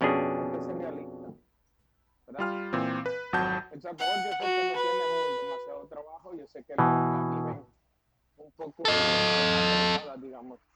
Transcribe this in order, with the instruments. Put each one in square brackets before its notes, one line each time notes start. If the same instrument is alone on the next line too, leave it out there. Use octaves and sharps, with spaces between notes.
[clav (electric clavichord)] F2 B2 C#4 D4 G#4
[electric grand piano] G3 F4 F6
A#2 E3 C4
B4
G#1 F2 F#3 F#5 A5 G6
[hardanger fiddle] F#5
F#4
B4
[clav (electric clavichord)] B2 E3
[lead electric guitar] A4 D#5